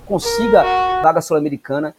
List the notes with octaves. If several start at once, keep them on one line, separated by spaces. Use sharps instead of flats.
A#4
F#4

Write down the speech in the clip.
consiga vaga sul-americana.